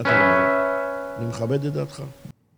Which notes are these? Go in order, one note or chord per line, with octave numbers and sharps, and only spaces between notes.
C#4 B4 E5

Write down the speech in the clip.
אתה אומר, אני מכבד את דעתך.